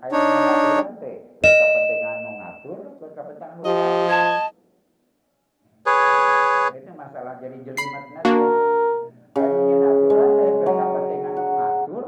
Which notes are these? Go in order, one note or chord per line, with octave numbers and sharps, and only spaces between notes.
D4 D#4 C#5
D#5 E7
F3 G4 D#5
A5 G#6
G#4 B4 C#5
B5 C7
A#3 D4 F#4 A#4
C#3
G#3
F#3
F#4